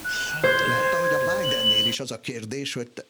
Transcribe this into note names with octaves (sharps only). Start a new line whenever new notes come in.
F#6
C5 G#6
F#7